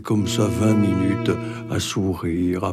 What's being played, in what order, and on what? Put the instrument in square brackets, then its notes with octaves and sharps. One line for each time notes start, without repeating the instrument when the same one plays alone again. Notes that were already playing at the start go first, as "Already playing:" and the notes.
[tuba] A#2 [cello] E4